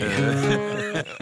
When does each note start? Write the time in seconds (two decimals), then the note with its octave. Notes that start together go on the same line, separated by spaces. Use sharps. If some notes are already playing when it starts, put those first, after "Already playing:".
0.17 C#3
0.43 G#3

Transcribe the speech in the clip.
Äh,